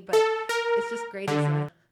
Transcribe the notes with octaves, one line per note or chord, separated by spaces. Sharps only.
A4
A#4
D3